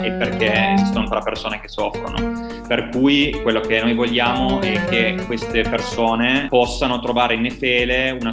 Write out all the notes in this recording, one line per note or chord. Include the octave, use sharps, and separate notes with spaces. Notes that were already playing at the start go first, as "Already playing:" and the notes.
Already playing: F#3
B3
A#3
A3
G#3
G3
A#3
A#3
A#3
A3
G3
G3
F#3
F3
F#3
A3
A#3
A#3
B3
A#3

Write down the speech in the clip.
è perché esistono ancora persone che soffrono. Per cui quello che noi vogliamo è che queste persone possano trovare in Nefele una